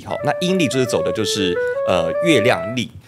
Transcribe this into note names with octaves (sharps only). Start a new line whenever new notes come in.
E5
D5
E5
D5
C#5
A4
A4
B4
C#5
D5
E5